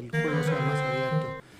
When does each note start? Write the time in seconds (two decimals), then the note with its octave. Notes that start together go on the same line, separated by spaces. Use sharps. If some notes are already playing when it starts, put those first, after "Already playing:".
0.13 D#3 A#3
0.28 C4
0.32 D#3 B3
0.45 D#3 C#4
0.52 C4
0.59 D3
1.11 D#3